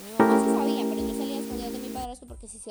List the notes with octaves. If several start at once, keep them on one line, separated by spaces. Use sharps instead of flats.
A3 C#4 E4 G4 A#4